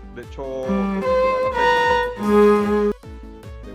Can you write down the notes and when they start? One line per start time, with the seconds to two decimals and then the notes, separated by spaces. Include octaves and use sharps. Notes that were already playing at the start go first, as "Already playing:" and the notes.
0.65 G3
1.05 C5
1.54 B4 A#5
2.20 G#3 G#4